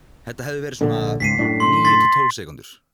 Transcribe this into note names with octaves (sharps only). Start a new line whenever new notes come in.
A#1 D3
C#2 G#2 B6 C7 D#7
F#2 A2 D4
C6
C6 A6 B6